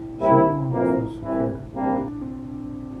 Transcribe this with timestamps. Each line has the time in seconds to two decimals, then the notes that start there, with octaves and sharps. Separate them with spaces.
0.19 C2 C3 G3 A#3 E4
0.70 F2 C3 E3 A#3
1.22 C2 C3 E3
1.73 C3 G3 A#3 D4